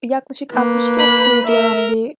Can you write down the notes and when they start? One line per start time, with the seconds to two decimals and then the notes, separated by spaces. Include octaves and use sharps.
0.53 A#3 B4
0.99 B5
1.47 A#4 E5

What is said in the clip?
yaklaşık 62 hastaya uygulanan bir